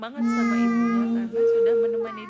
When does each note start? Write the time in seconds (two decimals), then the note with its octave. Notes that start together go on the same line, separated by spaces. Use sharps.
0.17 A#3
1.33 A#4